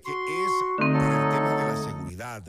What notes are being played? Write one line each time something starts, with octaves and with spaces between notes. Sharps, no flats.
F#4 C6 C#6
D3 A3 C4 D#4
F#3 A4